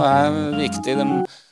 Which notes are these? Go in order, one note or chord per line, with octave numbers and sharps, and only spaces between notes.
G2 B3 G4
F#2 G#3 F5
D#4 G#5
G#3 F5
D3 F#3 F#4 F#5 G5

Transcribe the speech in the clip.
det er viktig. De,